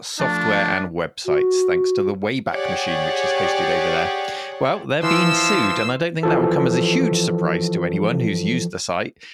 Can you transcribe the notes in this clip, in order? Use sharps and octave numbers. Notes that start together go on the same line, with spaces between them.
F3 A3 D4 A5
F#4
G4 G#4 C#5 D5 F#5
E3 F3 C6 E6
E3 F3 A4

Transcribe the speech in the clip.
software, and websites, thanks to the Wayback Machine, which is hosted over there. Well, they're being sued, and I don't think that will come as a huge surprise to anyone who's used the site